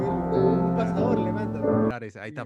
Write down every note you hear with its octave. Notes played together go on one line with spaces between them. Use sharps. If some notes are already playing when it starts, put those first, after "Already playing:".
Already playing: C2 C3 F3 C4
C2 C3 F3 C4 A4
A2 A3 D4
A2 A3 D4